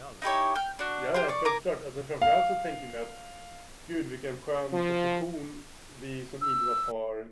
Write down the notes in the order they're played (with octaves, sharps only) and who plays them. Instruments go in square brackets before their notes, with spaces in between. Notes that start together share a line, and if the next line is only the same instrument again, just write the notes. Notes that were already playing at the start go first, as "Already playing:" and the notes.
[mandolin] D#4 E4 G4 C#5
G5 F6
D4 F#4
G4 G#4 C5
D5 C#6
A#4 G#5 D6
[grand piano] F5
[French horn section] F3
[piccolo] E6